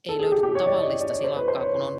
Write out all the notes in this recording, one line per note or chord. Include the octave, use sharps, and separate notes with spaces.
A4
G#4
G4
G4
C#5
D5
D#5
D#5
D5
C#5
C5
B4
C5
C#5